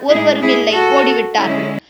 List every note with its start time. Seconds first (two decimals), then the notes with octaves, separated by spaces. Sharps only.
0.09 A2 G#3 D4 E4 G#4
0.41 E4 G#4
0.72 F#4 A4
1.35 D3 G#3 C#4 E4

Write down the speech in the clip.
ஒருவரும் இல்லை. ஓடிவிட்டார்கள்.